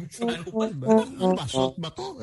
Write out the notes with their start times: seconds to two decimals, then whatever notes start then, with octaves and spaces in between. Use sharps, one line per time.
0.21 A#3
0.55 A3
0.88 A3
1.22 F#3
1.55 C3